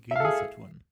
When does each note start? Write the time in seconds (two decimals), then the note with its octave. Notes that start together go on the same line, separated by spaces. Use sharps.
0.11 E5
0.16 F5
0.20 A4
0.25 G#4